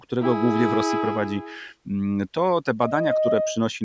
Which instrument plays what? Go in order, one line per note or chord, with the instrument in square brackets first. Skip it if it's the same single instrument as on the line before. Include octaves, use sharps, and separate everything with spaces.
[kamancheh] E4 G#4
[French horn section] D#5